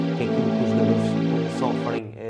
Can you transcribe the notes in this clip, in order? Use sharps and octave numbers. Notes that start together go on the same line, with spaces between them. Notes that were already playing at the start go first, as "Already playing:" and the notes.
Already playing: E3 A#3 C#4 G4
A3